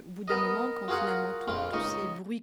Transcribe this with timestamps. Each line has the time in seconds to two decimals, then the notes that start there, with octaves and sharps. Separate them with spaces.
0.28 B3 A#4 D#5
0.88 F4 F#4 G#4 A#4 F#5
1.48 A#1 F2 F4
1.73 C#2 D#4 D#5 C#6